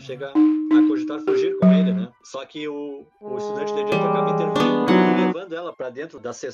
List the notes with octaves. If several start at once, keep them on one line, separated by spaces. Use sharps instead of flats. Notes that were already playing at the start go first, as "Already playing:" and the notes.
D#4
D#4
G4
F#3
G#3
E3 G3
B3 D4 C#6
C3 F#3 B3 D#4 E4 F#5